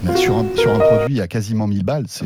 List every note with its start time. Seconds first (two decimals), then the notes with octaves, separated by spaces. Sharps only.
0.08 F4
0.15 F#4
0.58 A#4
0.80 D#5